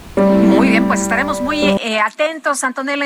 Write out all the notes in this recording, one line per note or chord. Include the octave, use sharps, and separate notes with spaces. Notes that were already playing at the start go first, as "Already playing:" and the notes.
G3 A3 C4 E4
G3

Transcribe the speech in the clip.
Muy bien, pues estaremos muy eh, atentos, Antonella.